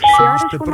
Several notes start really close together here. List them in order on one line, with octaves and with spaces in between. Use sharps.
G#5 B6 D6 E6